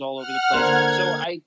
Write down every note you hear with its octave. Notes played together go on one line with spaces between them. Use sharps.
F#5 F6
D3 A#3 C5 G#6